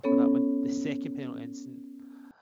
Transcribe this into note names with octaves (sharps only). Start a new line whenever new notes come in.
B3 C#4 A4 C#5